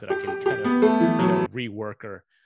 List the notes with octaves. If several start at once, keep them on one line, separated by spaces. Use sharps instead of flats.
G4
G4
G4
B3
A3
E3
F#3